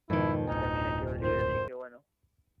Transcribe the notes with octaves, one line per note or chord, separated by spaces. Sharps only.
F2 G#2 B2 D#3 E4
D1 D2 D#4 G#5 F6 C#7
G#1 F4 C5